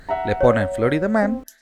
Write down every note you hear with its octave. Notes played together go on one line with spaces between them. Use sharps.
E5 F#5 A#5
C#5
C4